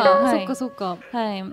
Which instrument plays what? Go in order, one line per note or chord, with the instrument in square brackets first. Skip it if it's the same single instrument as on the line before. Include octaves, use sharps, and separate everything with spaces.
[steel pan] C#5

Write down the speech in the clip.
そっか、はいそっかそっか。はい。